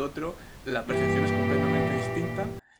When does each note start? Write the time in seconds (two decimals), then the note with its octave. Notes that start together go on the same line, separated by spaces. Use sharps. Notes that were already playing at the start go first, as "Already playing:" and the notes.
0.90 G2 A#2 E3 G4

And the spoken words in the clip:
otro la percepción es completamente distinta.